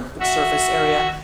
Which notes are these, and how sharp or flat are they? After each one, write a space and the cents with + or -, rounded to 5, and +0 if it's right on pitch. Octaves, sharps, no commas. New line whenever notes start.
F#4 +0 E5 +0